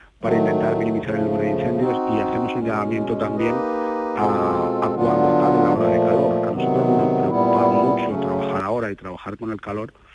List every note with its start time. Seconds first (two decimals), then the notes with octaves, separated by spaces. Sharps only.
0.23 D#3 F#3 A3
1.02 C#3 F3 A3
1.80 C4 D#4 F#4
2.58 B2 G#3 C#4
3.37 A#3 D#4 G4 B4 D#5
4.16 B2 G#3 C4 F4 A4
4.95 D3 F#3 B3 D4 F4
5.72 A#2 F3 A3
6.51 C3 D#3 F#3 B3
7.30 A#2 G3 B3 E4
8.09 C#3 F#3 A3 C#4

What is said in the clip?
para intentar minimizar el número de incendios y hacemos un llamamiento también a, cuando acabe la ola de calor. A nosotros nos preocupa mucho trabajar ahora y trabajar con el calor,